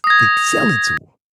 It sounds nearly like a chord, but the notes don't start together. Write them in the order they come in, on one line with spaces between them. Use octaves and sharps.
D#6 A#6 G#6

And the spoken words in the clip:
to sell it to them.